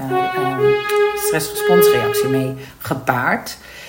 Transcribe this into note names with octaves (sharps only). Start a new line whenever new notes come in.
F#4
G#4
G#4